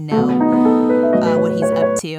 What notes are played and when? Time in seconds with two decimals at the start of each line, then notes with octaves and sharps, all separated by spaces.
0.11 A3
0.16 B2 F#3 B3
0.29 B3
0.40 D#4
0.52 B3
0.65 A4
0.89 B4
1.03 E5
1.13 A2 F#3 D#5
1.26 B4
1.37 C#5
1.49 B4
1.62 C#5
1.72 B4
1.82 C#5